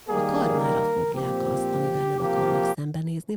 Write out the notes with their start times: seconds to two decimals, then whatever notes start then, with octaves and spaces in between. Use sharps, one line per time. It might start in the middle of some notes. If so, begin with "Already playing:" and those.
0.08 D#3 G3 A#3 G#4
0.61 A#4
1.14 A#2 F3 C4 G4
2.20 C3 F3 A#3 G4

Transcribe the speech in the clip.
a karmára fogják azt, amivel nem akarnak szembenézni,